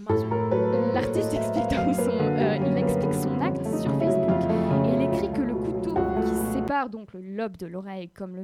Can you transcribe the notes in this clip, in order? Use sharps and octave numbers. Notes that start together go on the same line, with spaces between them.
A2 A4
A2 A#4
F#3 B4
A#3 C5
A2 C#5
A2 D#5
F#3 E5
A#3 F5
F#2 F5
A#3 B4
D3
G3 G4
F#2 C#4
A#3 B3
D3 B3
G3 C4
F2 C#4
A3
D#4
C#3
E4
F#3
F2 F4
A3
C#3
F#3
C#2
A3
B2
F#3
C#2 F#4
A3
B2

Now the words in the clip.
Hein. L'artiste explique, dans son, euh, il explique son acte sur Facebook et il écrit que le couteau qui sépare donc le lobe de l'oreille comme le